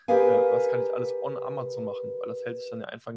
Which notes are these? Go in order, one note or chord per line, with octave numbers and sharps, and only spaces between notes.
G4 A#4 B4 D#5 F5 G#5